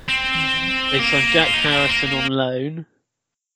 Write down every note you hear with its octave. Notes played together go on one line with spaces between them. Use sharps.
C4
A#3
F4
D#4
D4
C4
A#3